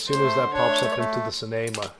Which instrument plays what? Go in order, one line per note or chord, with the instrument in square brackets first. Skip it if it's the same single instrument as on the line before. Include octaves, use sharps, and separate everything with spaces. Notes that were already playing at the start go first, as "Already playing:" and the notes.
[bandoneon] D2 [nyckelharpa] C5
[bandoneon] A3
D3
[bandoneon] D4 [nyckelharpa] C#5
[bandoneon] A3
A3
A3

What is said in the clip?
soon as that pops up into the cinema,